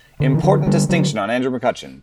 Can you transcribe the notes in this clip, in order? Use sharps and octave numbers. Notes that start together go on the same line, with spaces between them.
D3
E3
D3 F#3
D3 G3
D3 F#3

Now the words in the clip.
Important distinction on Andrew McCutchen.